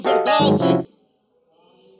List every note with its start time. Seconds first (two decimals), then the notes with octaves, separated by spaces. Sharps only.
0.04 F#4 G4 A4 D#5 F5
0.27 D#5 G#5 D#6
0.40 G#2 D#3 F#3 G#3
0.59 C3 F3 C#4 E4 F#4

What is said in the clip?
verdade.